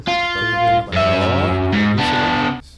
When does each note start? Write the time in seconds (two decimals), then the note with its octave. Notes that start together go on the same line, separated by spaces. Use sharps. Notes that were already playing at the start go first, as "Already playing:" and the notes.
0.07 F4
0.94 F#2 E5
1.72 G#2
1.98 B3 D4